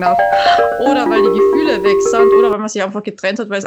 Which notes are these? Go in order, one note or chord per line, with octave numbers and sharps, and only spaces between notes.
F5 A#5
D5 G5
D5 G5
C5 F5
A#4 D5
C5
D4
F4
G4
A#4
G4
F4
F4
G4
A#4
G4
G4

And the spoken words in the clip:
darf. Oder weil die Gefühle weg sind oder weil man sich einfach getrennt hat, weil es